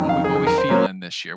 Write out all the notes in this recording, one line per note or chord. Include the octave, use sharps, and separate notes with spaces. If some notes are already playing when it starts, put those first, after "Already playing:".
Already playing: F2 D#3 F#3 C#4
F5
G#4
G#4
A#4
C5
F#3 A#3 C#4